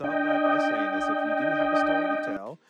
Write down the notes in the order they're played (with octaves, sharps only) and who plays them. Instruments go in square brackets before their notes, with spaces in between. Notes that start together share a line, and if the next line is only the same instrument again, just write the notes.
[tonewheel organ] D4 D#5 G5